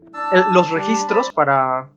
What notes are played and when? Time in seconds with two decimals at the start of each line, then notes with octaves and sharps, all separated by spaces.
0.14 D4 A5 E6
0.74 G3 D4
1.08 C4 D5 B5